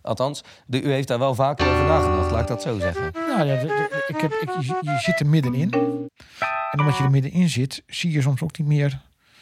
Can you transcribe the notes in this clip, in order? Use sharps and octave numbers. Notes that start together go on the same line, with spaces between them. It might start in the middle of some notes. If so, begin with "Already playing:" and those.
E2 G3 D4 F#4 A5
D5
G4
E4
D#5
G#4
C#5
D#4
A4
F#4
F#4
F5
E5
B2 B3
C#4 D4 A#4 C#5 G5
E5 G5 A5 D#6
F#3 F#4 B5 D6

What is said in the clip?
Althans, de, u heeft daar wel vaker over nagedacht, laat ik dat zo zeggen. Nou ja, ik heb, ik, je, zit er middenin. En omdat je er middenin zit, zie je soms ook niet meer